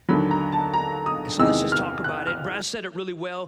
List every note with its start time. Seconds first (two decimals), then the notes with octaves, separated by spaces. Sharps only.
0.09 D#2 D3 F#3 B5
0.31 A#5
0.52 A5
0.74 A#5
1.06 D#6
1.39 E2 C3 D#3 G#3 E6
1.72 F6
2.04 F#6
2.27 F6